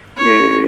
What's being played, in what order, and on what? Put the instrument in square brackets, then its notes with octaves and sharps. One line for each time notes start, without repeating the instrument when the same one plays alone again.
[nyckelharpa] C#5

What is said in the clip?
e,